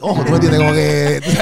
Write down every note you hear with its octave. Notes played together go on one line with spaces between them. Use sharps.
B2 D3
G2 C3 F3 C4
A#5 G6 C#7 D7 E7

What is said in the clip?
Ojo, tú me entiendes como que.